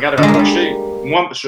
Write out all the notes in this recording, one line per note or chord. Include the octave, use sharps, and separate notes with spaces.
D3
G#3
A#3
G#3
G3